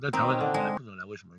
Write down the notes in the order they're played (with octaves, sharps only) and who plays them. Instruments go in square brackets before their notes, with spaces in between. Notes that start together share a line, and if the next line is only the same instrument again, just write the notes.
[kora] D#3 D#4 [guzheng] C4
[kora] C#4
D3 D4
[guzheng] G#3